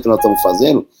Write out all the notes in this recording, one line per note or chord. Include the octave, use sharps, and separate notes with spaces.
G#5